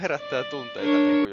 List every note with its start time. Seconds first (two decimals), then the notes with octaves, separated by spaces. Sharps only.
0.19 D5
0.80 D4 A#4 C#5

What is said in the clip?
herättää tunteita niin kuin